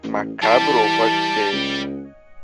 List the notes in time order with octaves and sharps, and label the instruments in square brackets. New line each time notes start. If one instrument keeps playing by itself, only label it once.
[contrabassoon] A1
[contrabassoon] E3 [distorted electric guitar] G3 G4 [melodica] A5
[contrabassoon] C#2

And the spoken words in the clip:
macabro ou pode ser,